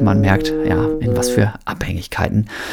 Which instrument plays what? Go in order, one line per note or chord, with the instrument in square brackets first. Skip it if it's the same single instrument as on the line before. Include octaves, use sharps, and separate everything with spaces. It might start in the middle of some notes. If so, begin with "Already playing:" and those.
Already playing: [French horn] C#3
D#3
B2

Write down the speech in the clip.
Man merkt, ja, in was für Abhängigkeiten